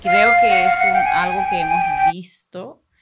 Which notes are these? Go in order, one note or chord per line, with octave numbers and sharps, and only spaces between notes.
F5
F#5
F5
F#5
G5
G#5
G5
G#5
G5
G#5
G5
G#5
G5
G5